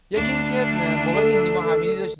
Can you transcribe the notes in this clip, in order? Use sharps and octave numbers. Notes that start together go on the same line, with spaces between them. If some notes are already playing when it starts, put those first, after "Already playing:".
D2 D4
A4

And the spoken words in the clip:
یکی اینکه موقعی که نیما حمیدی داشت